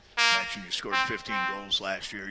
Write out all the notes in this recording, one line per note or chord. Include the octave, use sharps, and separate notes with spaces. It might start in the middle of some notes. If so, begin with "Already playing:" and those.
A#3
C4
C4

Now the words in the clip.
mentioned you scored 15 goals last year.